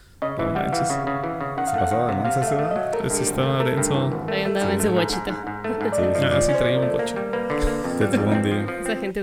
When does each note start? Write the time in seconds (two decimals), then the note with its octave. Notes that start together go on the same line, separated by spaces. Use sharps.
0.22 C#3 D#5
0.39 E3 E5
0.55 G3 F#5
0.73 E3 F5
0.90 C#3
1.07 C#3
1.24 E3
1.41 C#3
1.58 D#3 F#5
1.67 F5
1.74 A3 F#5
1.91 D#3
2.09 C3
2.25 C3 F5
2.42 A3
2.47 E5
2.59 A3
2.71 D#5
2.76 F#3
2.93 A3 A#4
3.10 G2
3.27 G#1
3.43 A3
3.60 A3 A#4
3.77 G2
3.95 E3
4.12 G#1
4.28 A3
4.45 A3
4.62 G#2
4.80 A3
4.96 G#2
5.13 G#2
5.30 G#2
5.47 G#2
5.64 A3
5.81 G#2
5.92 D5
5.98 A3 D#5
6.15 F3
6.31 F3 D5
6.49 C#4
6.54 C5
6.65 F3
6.76 A#4
6.82 A3
6.99 A#3 A#4
7.16 G3
7.33 A#3 B4
7.50 D3
7.67 A#3
7.84 F2
8.01 G3
8.17 F2
8.35 C4
8.51 F3
8.68 F3
8.86 C4